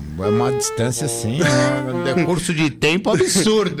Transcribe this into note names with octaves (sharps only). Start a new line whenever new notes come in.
G#4
A4
A#2
D4
F3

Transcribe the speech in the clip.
é uma distância assim, um decurso de tempo absurdo.